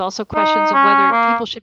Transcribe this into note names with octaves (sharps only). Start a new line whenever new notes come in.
D#4
C#4
A#3